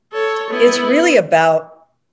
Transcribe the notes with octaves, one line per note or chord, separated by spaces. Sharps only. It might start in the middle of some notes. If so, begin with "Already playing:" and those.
A4 C#5
B3 E4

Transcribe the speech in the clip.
it's really about